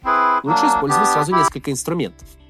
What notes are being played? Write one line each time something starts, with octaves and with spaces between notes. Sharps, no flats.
C4 E4 G#4 B4
F#3 A#3 D4
B3 D4 G4
E4 G4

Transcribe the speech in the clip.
Лучше использовать сразу несколько инструментов.